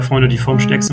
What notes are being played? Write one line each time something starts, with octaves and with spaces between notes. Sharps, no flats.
A#1
G#3